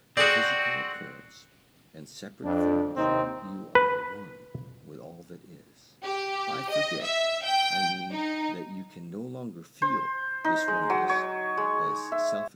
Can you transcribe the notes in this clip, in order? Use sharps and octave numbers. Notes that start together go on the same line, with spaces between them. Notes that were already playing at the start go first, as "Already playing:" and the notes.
C4 F#4 G#4 D5
F2 D4
D#2 C3 C4 D#4
B4
G4
D#5
E5
G5
D#4
C5
D#4
G#3
F#3
C#5
G#3
E5